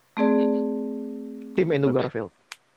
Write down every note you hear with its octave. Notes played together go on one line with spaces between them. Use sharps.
A3 C4 G#4 D5